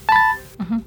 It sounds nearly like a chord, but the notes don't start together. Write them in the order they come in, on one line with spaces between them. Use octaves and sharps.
A5 B5 A6